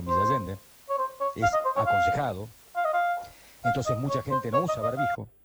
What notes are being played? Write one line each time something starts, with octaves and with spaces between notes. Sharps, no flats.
C5
C#5
C5
C#5
F5
D#5
C5
C#5
F5
F5
D#5
F5
F5
D#5
C#5
C5
C#5
D#5
D#5
F5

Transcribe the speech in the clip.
en Villa Allende, es aconsejado. Entonces mucha gente no usa barbijo